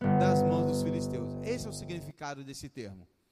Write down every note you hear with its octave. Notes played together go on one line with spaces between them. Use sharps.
G1 B3